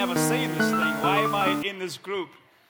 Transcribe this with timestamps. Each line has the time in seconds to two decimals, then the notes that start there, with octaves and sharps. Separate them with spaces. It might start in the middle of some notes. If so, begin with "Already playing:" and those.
Already playing: B3
0.16 D#3
0.59 A3 F#6
0.73 E6
0.82 F6
1.03 D3 E6
1.17 C#6
1.25 D6
1.41 E6
1.46 D4 D#6